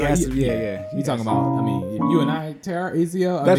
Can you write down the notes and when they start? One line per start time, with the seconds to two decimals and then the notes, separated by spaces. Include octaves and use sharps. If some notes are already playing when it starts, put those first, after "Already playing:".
0.01 G1
0.49 D#5
1.28 C3 C#4 E4 F5 A#5 B5
1.82 C5
1.98 E3 A#3 C#4 D4 B5 C#6